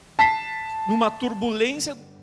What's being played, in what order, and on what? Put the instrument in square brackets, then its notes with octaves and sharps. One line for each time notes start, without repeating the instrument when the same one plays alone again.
[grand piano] A5 B6 C7